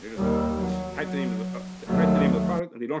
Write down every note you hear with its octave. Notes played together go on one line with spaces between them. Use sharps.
D#2 G3
F#3
D#2 F#3 A3